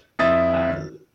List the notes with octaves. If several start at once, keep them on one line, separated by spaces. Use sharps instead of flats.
F2 E4 E5 D#6 A6